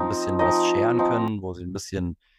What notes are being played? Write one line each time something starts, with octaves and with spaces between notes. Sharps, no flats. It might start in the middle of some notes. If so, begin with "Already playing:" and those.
Already playing: F3 C4 D#4
F3 C4 D#4 D#5
F3 C4 D#4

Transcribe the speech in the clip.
ein bisschen was scheren können, wo sie ein bisschen